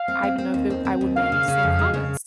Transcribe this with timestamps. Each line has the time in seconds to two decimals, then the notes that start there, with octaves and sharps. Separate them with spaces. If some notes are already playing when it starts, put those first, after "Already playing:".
Already playing: F5
0.08 C4
0.23 C4
0.38 C4
0.54 D#2
0.70 C4
0.85 C4
1.01 D#2
1.16 C#3 F5
1.32 C#3
1.48 C#3
1.63 F2
1.79 G#3
1.94 C#3